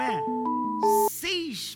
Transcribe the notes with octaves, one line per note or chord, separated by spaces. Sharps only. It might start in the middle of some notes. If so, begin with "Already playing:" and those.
Already playing: A5
A4
B3
D#4 B5
A3
G#4 A5